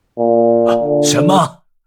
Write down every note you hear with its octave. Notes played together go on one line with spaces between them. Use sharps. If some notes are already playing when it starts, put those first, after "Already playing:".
A#2
D3